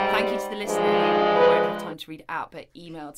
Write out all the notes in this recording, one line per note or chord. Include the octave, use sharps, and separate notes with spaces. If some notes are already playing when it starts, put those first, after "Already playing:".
Already playing: G#2 G3
G2 F3 G#3
B4